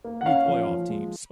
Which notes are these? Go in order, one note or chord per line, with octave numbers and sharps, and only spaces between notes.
A#3
F#5
C#4 F5
F3
F3
G#3